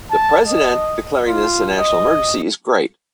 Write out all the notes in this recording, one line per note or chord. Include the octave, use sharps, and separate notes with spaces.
A5
D#5
F4
D#5